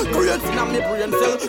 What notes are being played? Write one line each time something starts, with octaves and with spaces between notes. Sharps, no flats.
E3 A#3
D3 F3 F#4
E5
F#4 B4 C#5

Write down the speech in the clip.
Creates in a me brain cell.